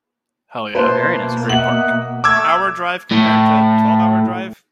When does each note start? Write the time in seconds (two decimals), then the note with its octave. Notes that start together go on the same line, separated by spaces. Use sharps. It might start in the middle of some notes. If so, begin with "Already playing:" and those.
0.75 B2 A#3 E4 B4 C5 A5 C6
1.49 D#5 E5 F#5 F#7
2.24 A3 D6 E6 G#6
3.11 A2